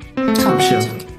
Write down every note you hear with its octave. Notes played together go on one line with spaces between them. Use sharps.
C4
A3
C4
F#4
F#4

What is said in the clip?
Хорошие Вообще, деньги.